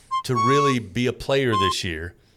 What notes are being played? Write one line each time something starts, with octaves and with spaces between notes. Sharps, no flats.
C6
C#6
C6